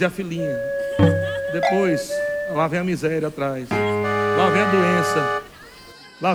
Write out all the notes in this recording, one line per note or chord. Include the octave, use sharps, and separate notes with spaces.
C#5
G2 E3
E5 F5 G5
D5
G#2 G#3
G#4 D5 F#5